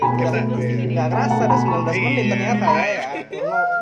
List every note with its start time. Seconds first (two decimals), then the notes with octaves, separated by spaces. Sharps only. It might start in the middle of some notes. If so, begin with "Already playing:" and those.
0.02 B2 G#5 B5
0.30 A3
0.57 B2
0.84 B2
1.13 A3 F#5 A5
1.31 F#5 A5
1.40 B2
1.50 G#5 B5
1.67 B2 A5 C#6
1.95 B2
2.23 G#3
2.50 G#3
2.67 B5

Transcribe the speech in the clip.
Kita- udah iya. nggak kerasa udah 19 menit Iya. ternyata ya ya.